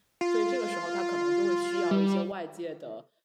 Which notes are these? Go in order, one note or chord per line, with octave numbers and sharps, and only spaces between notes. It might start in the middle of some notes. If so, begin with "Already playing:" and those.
F4
G3